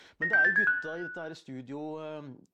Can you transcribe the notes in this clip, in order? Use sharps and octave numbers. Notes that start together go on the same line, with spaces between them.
A#6
G6
A6
G#6
F#6